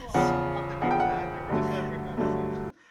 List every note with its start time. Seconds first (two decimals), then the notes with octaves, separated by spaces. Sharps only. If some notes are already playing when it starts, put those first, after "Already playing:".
0.14 E2 C#3 F3 F#5
0.82 E2 C#3 F3 F#5
0.91 G5
1.00 F#5
1.50 G2 D3 F#3 A3
2.17 G2 D3 F#3 A3